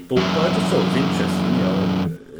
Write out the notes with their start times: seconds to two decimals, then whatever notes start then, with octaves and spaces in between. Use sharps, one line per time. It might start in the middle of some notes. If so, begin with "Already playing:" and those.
0.16 F#2 E3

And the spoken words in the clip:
but but I just thought it was interesting. You know, uh,